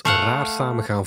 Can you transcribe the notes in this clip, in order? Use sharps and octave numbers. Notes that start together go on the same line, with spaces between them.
A3 F5 F#5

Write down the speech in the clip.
een raar samengaan